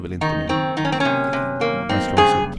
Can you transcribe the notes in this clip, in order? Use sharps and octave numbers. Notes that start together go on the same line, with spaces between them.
D#3 D#4
D#3 C4
D#3 D#4
C#4
C4
C#4
C3
C3
A#3
C4 D#4
G2 G#4